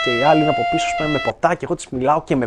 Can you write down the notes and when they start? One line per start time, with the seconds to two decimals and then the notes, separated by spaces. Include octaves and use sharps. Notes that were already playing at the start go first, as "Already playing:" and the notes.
Already playing: E5
0.25 F5
0.98 E5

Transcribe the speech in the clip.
και οι άλλοι είναι από πίσω πούμε, με ποτά και εγώ της μιλάω και με